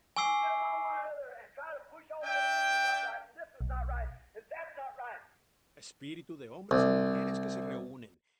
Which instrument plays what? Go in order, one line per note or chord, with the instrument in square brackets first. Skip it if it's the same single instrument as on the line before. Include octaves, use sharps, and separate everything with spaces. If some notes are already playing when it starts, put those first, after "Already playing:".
[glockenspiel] G#5 C#6 D6 E6 C7
[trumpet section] D4 E5 G5
[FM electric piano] B1
[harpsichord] C2